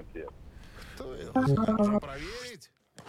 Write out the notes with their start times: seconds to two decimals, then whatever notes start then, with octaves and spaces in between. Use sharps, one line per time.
1.35 C4
1.46 C#3
1.57 A3
1.68 A3
1.79 G#3